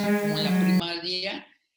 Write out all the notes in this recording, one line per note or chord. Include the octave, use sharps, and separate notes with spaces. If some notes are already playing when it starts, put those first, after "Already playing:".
Already playing: G#3
F#3